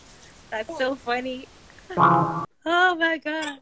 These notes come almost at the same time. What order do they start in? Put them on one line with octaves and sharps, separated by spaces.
F3 C#3 E3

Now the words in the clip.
That's so funny. Oh my god.